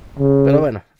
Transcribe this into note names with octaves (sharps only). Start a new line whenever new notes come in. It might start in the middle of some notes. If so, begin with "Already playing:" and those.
C#3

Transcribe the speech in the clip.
pero bueno,